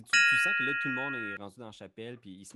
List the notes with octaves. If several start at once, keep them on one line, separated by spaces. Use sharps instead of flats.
F6 G#6 A#6 D#7 E7 F#7